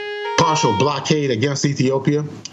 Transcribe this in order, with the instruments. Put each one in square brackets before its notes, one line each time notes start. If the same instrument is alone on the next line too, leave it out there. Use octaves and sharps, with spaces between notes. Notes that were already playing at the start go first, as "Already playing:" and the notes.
Already playing: [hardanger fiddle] G#4
A#4